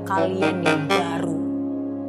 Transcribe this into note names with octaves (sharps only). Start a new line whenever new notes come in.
E3
D#3
D#3
G3